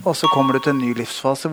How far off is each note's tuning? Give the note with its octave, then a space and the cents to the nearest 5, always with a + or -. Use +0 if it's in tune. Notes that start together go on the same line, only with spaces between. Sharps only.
A#5 +0 C#6 +0